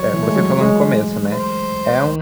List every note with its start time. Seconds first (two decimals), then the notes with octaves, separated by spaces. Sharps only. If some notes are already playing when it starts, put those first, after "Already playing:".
Already playing: F#3 C#5
0.13 E3
0.23 A3
0.30 G#3
0.36 F#3
0.61 G#3
1.32 C5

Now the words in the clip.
é, você falou no começo, né? É um